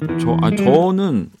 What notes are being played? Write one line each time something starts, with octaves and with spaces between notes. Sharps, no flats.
D#3
E2 E3
G#3
G3
F#3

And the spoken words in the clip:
또. 저, 아, 저는